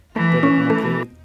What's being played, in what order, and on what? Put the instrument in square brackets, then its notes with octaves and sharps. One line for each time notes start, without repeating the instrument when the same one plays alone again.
[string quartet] E3 [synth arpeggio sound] A3
[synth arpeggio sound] C#4
A3